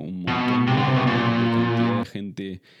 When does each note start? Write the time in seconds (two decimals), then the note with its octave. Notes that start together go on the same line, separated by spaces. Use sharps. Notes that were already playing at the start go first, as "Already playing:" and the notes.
0.28 B2
0.67 C3
0.77 D3
0.87 C3
0.96 B2
1.07 A#2